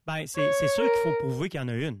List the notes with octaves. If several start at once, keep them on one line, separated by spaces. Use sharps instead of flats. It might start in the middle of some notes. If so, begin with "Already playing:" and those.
C#5
A#4